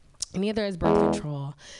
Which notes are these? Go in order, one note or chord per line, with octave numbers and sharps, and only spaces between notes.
E2 G#3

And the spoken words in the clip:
Neither is birth control,